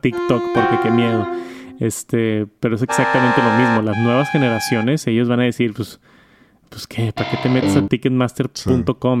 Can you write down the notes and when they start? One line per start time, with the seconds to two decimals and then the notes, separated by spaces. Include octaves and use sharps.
0.12 F4
0.55 C4 F#4 G5
2.89 C4 A#4 C5 D5 G#5 A5
3.92 G5 G#5
7.17 C2 F5
7.62 D2 G2 C6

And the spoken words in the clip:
TikTok porque qué miedo. Este, pero es exactamente lo mismo. Las nuevas generaciones, ellos van a decir, pues pues qué, ¿para qué te metes a ticketmaster.com?